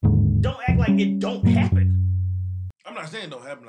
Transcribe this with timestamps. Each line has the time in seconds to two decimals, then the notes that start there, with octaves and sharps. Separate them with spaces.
0.03 G1 D#2 G#2 D3
0.68 D#1 C2 F2
0.88 G3 C#4
1.43 G2 A#2 F#3 A#3
1.72 F#2